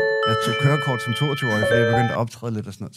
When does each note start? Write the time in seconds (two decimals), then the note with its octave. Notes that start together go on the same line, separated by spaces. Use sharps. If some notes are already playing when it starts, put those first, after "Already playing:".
Already playing: A4 C#5 A6
0.23 E6
0.53 D7
0.82 E6
1.13 G7
1.42 A6
1.62 C#5
1.71 A#4 D5 G6
1.93 G5